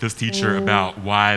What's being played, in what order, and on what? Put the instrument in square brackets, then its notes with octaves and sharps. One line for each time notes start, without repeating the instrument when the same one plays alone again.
[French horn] G3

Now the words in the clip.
this teacher about why